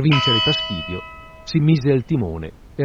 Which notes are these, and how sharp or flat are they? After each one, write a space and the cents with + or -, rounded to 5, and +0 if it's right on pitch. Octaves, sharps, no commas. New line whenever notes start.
E5 -40 B5 +15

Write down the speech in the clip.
vincere il fastidio, si mise al timone e